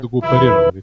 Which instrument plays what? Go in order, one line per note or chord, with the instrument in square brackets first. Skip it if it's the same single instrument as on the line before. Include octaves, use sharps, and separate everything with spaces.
[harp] E1 E2 D#3 [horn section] E4